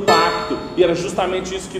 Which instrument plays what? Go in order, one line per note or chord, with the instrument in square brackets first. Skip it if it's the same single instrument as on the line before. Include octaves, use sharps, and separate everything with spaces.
[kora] A4 [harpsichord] D#5 A5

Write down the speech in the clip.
pacto, e era justamente isso que